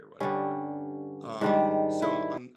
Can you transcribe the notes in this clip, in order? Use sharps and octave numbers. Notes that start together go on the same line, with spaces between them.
G2 D3 G3 C#4
G#2 D#3 G3 D4
E4